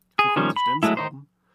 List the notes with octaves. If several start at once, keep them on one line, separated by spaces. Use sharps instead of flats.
G#4
D#3 F3 G3 C#4
B5
F#3 G#3 A3 E4
D#3 D#4 C5